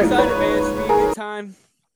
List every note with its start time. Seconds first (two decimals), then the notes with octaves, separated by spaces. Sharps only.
0.01 G#2 F3
0.18 B4 C#5
0.89 G#4 A#4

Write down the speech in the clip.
excited, man. It should be a good time.